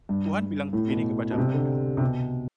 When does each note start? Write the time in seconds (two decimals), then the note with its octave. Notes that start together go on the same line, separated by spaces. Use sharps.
0.09 G2
0.73 A2
0.89 B2
1.31 B2
1.38 C3
1.54 D3
1.97 C3
2.01 B2